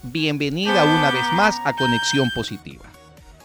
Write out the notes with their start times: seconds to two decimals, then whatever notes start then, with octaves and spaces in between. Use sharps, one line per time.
0.66 B3 C5 G#5 A5 D6 G6
1.14 A#5
1.77 G6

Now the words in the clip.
Bienvenida una vez más a Conexión Positiva.